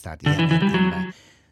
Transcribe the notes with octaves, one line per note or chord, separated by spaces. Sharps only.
D3
E3
E3
G3
F#3